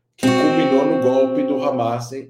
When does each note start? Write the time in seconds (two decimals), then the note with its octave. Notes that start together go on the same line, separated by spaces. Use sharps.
0.23 C4 F#4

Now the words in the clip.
que culminou no golpe do Hamas